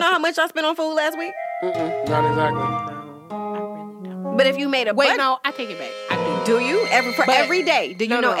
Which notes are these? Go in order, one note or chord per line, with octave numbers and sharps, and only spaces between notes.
D#5 G5
E5 F5
E4 G#4
D#2 G#2 B2 A#4 A#5
F5 D6
G#3
F#3
C#4
G#3 C4
F3 A#3 B4 D#5 G5
C7 C#7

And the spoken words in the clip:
know how much y'all spent on food last week? Mm-mm, not exactly. No, I really don't. But if you made a Wait, budget, no, I take it back. I do. do you every for But- every day? Do you No, know no.